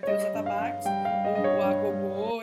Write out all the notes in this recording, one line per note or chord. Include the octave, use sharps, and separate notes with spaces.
C#5
G3 D#5
G2
F5
G2
G3 G5
F5
G3
D#5
G2 D#5
C#5
G2
G3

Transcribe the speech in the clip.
ter os atabaques, o, o agogô,